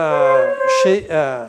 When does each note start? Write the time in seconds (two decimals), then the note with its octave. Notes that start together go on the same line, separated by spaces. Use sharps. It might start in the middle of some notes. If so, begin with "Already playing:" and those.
0.09 C5
0.22 C5
0.34 C#5
0.47 C#5
0.60 C5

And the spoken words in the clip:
chez